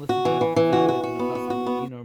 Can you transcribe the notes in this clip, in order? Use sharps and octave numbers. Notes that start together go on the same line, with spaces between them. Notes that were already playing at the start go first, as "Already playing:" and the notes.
F#4
E3
E3
E3
F#4
F#4
F#4
B3
F#4
F#4
B3